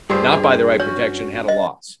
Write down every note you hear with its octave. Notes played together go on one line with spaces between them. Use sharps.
G2 F4 G#4 C5 G5
C#4 F#4 C#5
D#5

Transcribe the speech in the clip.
did not buy the right protection had a loss.